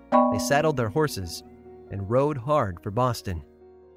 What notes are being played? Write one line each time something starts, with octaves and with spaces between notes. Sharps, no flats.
B3 D5 D#5 G5 B5 C#6